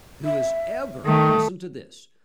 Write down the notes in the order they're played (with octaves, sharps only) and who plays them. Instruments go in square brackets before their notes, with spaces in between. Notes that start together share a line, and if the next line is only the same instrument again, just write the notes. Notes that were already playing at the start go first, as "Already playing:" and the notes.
[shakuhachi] E5
[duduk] D#3 [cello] A3 [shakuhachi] D#6